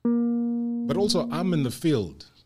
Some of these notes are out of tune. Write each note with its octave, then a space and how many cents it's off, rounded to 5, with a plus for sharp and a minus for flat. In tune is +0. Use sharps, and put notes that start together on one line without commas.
A#3 +25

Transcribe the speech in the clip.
But also, I'm in the field.